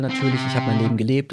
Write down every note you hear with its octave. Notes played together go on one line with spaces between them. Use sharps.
C4
C4
C3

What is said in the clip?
Natürlich, ich habe mein Leben gelebt.